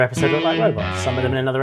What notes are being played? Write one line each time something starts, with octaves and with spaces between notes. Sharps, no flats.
E3
F#2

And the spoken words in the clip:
episode look like robots, some of them in another